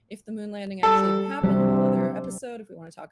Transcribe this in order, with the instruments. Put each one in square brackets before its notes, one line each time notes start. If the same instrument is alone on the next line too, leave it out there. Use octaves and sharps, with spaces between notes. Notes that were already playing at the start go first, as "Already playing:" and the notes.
[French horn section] G3 [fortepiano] A4
[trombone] C3 [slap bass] F#3 G3 [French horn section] D4 C5